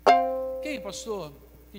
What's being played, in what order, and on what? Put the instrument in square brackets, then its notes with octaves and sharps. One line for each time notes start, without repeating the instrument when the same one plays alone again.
[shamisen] C4 C5 F5